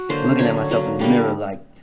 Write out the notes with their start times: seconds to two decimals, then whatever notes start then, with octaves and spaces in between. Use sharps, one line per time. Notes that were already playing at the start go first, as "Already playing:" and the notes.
Already playing: F#4
0.09 D3 F#3 A#3 C5
0.39 D3 F#3 A#3 C#5
0.70 D3 F#3 A#3
0.99 D3 G3 A#3